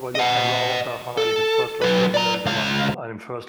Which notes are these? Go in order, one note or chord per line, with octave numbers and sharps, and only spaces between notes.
D#5 F#5
A4
F#3 B4
D5 A#5
C#2 F5